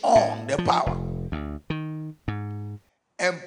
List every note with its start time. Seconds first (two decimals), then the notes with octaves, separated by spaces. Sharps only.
0.16 A2
0.58 F3
0.86 F1
1.32 D2
1.70 D#3
2.28 G#2